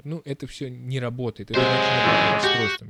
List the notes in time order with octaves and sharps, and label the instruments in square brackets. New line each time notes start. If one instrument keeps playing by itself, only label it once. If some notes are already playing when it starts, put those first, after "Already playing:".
[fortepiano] C3 C4 [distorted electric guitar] F#3 C5 [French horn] G#3
[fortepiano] G#1 C#2 E3
[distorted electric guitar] F#4 [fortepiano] G4